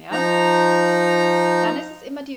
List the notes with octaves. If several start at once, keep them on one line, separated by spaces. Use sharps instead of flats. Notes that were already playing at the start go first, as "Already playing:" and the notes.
F3 D#4 A#5